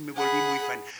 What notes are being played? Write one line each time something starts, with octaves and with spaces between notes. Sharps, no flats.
G#4 F#5 B5